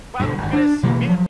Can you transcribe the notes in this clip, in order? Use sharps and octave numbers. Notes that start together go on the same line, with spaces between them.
G2 B2 D3
G#1 G2
D4
B2 E3 G3 A#3
D2 F3 F#3